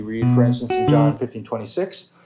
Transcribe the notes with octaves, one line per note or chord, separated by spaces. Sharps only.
B2
F#4
D3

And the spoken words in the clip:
read, for instance, in John 15 26.